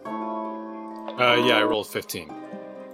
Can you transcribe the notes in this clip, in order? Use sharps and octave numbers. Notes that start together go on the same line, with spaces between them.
A3 E4 C#5
C#5
F#3 B3 D#4 B4